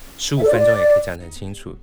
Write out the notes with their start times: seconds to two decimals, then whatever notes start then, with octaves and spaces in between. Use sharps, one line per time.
0.37 E5
0.42 A4
0.48 D5
0.53 F4
0.58 D5